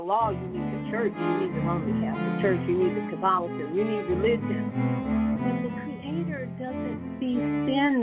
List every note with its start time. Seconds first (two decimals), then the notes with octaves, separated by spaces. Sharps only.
0.19 E2 C3 F3 B3 D4
0.52 D2 D3 G#3 B3 D4
0.84 E3 G#3 C4
1.16 E3 G#3 D4 F4 G#4
1.48 D2 D3 F3 G#3 C4
1.81 E2 B2 A3
2.13 D3 F3 G#3 B3 F4
2.45 F2 C3 F3 B3
2.78 B2 G#3 D4 G#4
3.10 E3 A3 C4
3.43 B2 G#3 C4 G#4
3.76 C3 G#3 D4 G#4
4.07 E2 D3 G#3
4.39 A2 G#3 B3
4.73 B2 G#3 C4
5.04 D2 D3 A3
5.37 D2 C3 F3 B3
5.69 G#2 F3 B3
6.02 F2 D3 F3
6.34 C3 F3 G#3
6.67 F2 D3 A3 D4
6.98 B2 A3 C4
7.31 D2 D3 G#3 D4